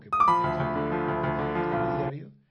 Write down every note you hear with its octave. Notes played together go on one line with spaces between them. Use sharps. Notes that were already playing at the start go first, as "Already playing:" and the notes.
D#6
D6
F3 B5
D2
D2
D3
F3
D2
D2
D3
F3
B1